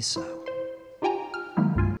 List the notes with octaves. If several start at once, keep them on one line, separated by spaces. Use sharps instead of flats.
E4 C5
C5 C6
D#4 F4 G4 G5 G#5 A#5
F6
D#3 F#3 G#3 A#3 D#4 E4
C2 G2 F4 G#5